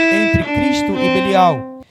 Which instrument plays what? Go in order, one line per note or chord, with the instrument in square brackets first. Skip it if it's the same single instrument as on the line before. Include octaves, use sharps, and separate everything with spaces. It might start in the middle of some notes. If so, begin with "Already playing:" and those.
Already playing: [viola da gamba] E4
D4
C4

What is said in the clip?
entre Cristo e Belial?